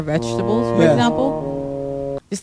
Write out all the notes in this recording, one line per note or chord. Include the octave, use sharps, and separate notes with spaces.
A#2
D#3
C#3